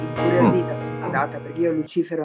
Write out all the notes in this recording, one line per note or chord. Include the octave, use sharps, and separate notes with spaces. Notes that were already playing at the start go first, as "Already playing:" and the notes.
Already playing: B2 A#3 D#4 G#4
B2 A#3 D#4 G#4
A#3 D#4 G#4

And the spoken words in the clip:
incuriosita, stupidata, perché io Lucifero